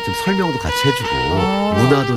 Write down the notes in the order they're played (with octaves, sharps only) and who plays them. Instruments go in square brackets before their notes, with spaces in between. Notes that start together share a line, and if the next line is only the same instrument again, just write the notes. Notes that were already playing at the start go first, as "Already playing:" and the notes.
Already playing: [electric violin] A#4
B4
A#4
A4
G4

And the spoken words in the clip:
좀 설명도 같이 해주고 어. 문화도